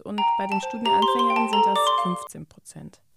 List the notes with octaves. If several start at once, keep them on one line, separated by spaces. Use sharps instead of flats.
G5 A#5
G5
A5
C5
G4 A#5
C6
C5
C6
G5
A5
A4 A#5
D5 D6
C6
F5